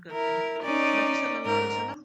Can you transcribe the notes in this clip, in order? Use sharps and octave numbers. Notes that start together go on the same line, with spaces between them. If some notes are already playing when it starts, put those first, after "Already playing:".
E4 A#4
C#4 D#4 D5
G#2 A#4